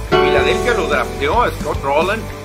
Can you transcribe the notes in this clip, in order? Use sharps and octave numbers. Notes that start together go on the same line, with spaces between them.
G3 A3 F#4